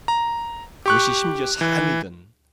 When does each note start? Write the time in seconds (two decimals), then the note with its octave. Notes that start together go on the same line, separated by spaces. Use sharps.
0.08 A#5
0.86 G4 C#6 F#6
1.61 E3